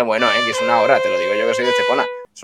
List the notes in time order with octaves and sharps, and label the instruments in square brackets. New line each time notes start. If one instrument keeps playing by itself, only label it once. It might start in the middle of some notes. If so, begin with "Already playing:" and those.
[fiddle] D5
C5
B4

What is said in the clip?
bueno, ¿eh? que es una hora. Te lo digo yo que soy de Estepona. Es